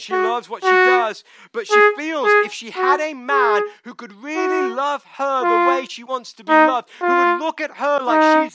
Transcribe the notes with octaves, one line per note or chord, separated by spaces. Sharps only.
F#4
F#4
G#4
G#4
F#4
G#4
F#4
F4
D#4
F4
D#4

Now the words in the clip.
she loves what she does, but she feels if she had a man who could really love her the way she wants to be loved, who would look at her like she's